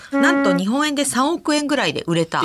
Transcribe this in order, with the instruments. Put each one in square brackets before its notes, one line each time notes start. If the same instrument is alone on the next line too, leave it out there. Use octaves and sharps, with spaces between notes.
[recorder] C#4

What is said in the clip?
なんと日本円で3億円ぐらいで売れた。